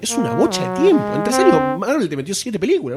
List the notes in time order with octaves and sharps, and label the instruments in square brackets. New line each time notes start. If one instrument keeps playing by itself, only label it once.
[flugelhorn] A#3
F#3
G#3
C4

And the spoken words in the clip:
Es una bocha de tiempo. En tres años, Marvel te metió siete películas.